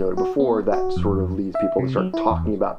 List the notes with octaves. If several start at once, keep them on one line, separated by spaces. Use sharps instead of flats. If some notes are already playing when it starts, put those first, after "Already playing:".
F#4
B3
F#4
F2
E5
C3
F#3
E4
E2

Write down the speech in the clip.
noted before, that sort of leads people to start talking about